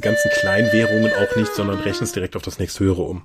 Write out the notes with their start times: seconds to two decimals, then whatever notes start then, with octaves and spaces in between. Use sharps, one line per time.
0.02 D5
1.15 B4
1.29 B4
1.42 G#4
1.56 D#4
1.71 D#4
1.89 F4